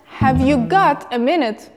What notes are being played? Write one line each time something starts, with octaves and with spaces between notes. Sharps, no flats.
A2
D#3
E2
G#3
E3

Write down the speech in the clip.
Have you got a minute?